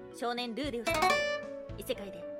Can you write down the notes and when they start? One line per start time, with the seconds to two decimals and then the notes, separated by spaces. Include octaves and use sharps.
0.87 E4
0.94 D#4
1.02 F#4
1.10 D5